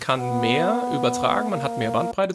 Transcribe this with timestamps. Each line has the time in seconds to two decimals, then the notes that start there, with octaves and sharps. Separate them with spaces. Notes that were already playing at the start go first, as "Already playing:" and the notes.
0.18 B3
1.50 A#3